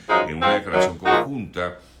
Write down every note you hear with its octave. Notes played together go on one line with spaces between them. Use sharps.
F#2 F3 G#3 D#4
G#2 F3 C4
F#2 D#3 F#3
A#2 F3 G#3 D#4 F#4